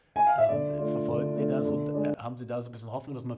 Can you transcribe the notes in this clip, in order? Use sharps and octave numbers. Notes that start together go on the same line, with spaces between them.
G#5
F5
E5
D3 D5
A3 D4 F4
D3
A3 D4 F4
D3
G#3 D4